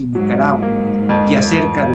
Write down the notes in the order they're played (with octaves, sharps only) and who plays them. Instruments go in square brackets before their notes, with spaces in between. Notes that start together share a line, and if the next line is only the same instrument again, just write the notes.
[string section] G#2 [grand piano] F#3
[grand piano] A#3
F2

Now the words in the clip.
en Nicaragua y acerca de